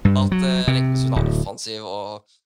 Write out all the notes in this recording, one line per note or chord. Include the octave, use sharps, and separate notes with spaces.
G2
F#3
C3
D1